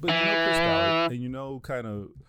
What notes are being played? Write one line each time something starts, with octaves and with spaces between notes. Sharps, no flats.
E3